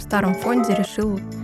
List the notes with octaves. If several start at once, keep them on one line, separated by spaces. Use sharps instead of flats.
G4
C#5 E5 G#5
G4 B4 F#5 G5 A5
F#4 A4 A#4 F5 E6
D#5 F5 G5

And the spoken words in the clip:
старом фонде решил